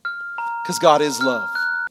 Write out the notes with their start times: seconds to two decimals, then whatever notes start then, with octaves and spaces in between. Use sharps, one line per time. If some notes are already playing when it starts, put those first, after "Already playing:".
0.05 F6
0.38 A#5
1.21 F6
1.55 F#6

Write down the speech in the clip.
Because God is love.